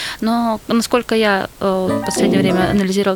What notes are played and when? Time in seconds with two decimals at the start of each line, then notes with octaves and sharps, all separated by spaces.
1.88 A2 A3 C#4 D5 D#5 B5
2.02 G5 A#5
2.16 F3 G#3 A#3 C4 E4 F#4
2.32 A#2 C#3 A3
2.49 E4 F4 B4 D#5 E5
2.61 C2 E4 F5 D6 B6